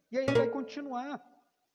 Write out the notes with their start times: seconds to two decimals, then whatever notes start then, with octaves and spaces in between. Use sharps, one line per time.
0.28 C#4
0.35 A#3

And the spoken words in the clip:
E aí ele vai continuar.